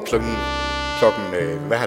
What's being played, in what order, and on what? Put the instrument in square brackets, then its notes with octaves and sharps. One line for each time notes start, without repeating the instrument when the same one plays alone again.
[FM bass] C2 [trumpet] D4
[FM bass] D3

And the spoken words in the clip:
klokken, klokken øh, hvad har